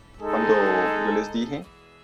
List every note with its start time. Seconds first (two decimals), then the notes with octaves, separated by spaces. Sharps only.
0.20 G#3 D#4 G#4 A4